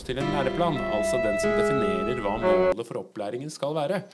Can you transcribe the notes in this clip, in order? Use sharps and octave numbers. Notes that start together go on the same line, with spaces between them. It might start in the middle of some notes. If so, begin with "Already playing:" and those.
G3 E4 F4
E5
G#3
F#3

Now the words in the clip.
oss til en læreplan. Altså den som definerer hva målet for opplæringen skal være.